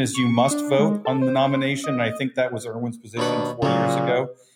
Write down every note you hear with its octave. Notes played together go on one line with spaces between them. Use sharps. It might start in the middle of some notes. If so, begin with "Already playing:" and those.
C#6
D4
G#3
A4
C5
D#5
D#2 B2 D4 B4
A#2 C#3 F3 F#3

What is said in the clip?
is you must vote on the nomination. And I think that was Erwin's position four years ago.